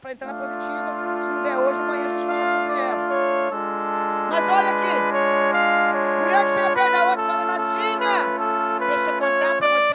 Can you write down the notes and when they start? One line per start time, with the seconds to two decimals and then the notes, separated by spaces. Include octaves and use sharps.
0.24 A3 D4 F4
2.27 F5
2.68 D5
3.08 C#5
3.50 G#3 D4 F4 A4
4.31 B4
5.12 C#5
5.53 F5
5.93 C#5
6.75 A3 C#4 F4 B4
7.16 A4
7.58 A4
7.98 B4
8.38 A4
8.80 B4
9.20 C#5
9.61 D5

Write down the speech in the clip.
Para entrar na positiva, se não der hoje, amanhã a gente fala sobre elas. Mas olha aqui. Mulher que chega perto da outra e fala, Madinha, deixa eu contar para você